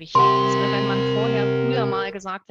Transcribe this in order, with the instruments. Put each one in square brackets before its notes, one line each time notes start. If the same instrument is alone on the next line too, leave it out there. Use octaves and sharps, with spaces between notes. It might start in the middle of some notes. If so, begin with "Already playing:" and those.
[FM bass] C3 [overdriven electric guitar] A#4 F#5 [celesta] C6